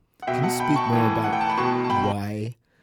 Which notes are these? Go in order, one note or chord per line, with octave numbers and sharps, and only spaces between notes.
F#5
B2 E5 G5
F#5 A5
G5 B5
A5 C#6
A2 E3
F#5
G5
A5
B5
B2 A5 C#6
A5
G5 B5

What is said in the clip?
Can you speak more about why